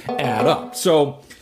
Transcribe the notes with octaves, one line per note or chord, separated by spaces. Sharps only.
B3
B3
B3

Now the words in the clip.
add up. So,